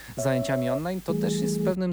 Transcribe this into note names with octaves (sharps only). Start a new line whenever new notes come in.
C#5 E5
E3 G3 A3 G#4